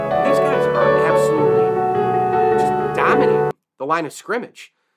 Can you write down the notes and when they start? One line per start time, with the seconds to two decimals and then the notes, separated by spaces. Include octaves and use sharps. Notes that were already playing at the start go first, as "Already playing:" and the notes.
Already playing: C#3 E3 G#3 G#4 B4 C#5 E5
0.11 D5 F#5
0.25 D3 F#3 A3 C#5 E5
0.53 B4 D5
0.75 D5
0.81 D3 F#3 A3 A4 C#5
1.10 A4 C#5
1.38 B2 F#3 A3 F#4 A4
1.57 F#4
1.76 F#4
1.95 B2 F#3 A3 G#4
2.14 F#4
2.33 F#4 A4
2.51 D3 G#3 F#4
2.80 G#4
2.98 B4
3.08 D3 G#3 F#4 A4